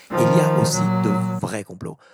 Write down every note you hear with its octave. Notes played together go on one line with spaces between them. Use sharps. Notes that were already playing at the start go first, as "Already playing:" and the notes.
D#3 F3
A#2 F#3